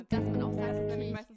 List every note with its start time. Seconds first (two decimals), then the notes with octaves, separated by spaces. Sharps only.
0.12 G#1 A3
0.17 G#2
0.35 B3
0.58 G#3